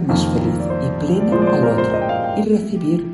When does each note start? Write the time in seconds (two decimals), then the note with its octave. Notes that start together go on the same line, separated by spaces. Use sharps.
0.09 F2 D#3 A#3
0.60 D5
0.70 C5
1.20 D5
1.32 A#2 F3 G#3 C5
1.42 D5
1.47 C5
1.63 A#4
1.78 C5
1.94 D#5
2.02 G5
2.09 F5
2.24 G5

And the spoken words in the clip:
más feliz y plena al otro y recibir